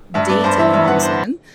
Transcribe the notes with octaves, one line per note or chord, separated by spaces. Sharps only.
G2 E5
B3 D5
G2 C5
E3 E5
G2 E5
B3 F#5
C5